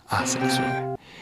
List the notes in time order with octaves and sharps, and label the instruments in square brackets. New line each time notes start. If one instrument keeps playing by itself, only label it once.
[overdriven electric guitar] B2 C4
[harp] C3 F5 [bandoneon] G5